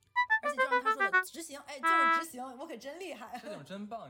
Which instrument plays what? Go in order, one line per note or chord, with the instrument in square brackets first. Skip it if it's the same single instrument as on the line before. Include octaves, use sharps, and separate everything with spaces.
[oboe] B5
A5
D5
C5
B4
A4
G4
F#4
E4